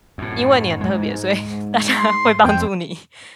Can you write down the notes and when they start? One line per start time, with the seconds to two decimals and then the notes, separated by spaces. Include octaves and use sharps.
0.18 F#2 A2
0.81 G#2 G#3
1.99 C6
2.45 F2 G5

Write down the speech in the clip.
因为你很特别，所以大家会帮助你，